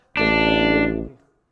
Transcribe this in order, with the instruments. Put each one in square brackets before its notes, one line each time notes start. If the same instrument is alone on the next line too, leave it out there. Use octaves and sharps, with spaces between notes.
[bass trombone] A1 [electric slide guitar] D4